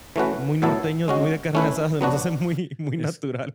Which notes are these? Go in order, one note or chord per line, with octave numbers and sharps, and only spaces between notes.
E3 A3 C#4 F#4 B4
A2 F#3 B3 E4 A4
G#3 C#4 F#4
A3 C#4 E4 B4
F#3 B3 D4 F#4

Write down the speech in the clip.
muy norteños, muy de carne asada, se nos hace muy, muy Es- natural.